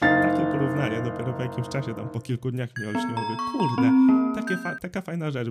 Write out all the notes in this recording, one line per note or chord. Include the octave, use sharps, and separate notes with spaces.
F#1 D#4 F5 A6
G#6
B3
A#5
C#6
A#5
C4
A#3
G6